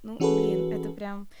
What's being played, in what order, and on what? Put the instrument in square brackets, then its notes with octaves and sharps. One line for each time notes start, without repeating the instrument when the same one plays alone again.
[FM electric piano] E3 C#4 F#4 G#4 A4 B4